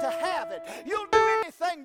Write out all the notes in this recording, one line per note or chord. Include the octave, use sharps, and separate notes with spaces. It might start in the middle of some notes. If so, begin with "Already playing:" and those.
Already playing: E4
A4